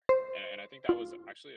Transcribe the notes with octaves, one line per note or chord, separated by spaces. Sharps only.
C5
F4